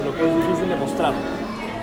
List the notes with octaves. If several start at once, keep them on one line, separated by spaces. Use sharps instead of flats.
A#2 G3 E4
C#4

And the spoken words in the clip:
lo que es difícil de mostrar.